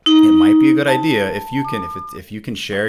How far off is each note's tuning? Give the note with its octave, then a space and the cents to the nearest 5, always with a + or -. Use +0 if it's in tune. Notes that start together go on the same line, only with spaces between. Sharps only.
D#4 +20
A5 +10
D6 +40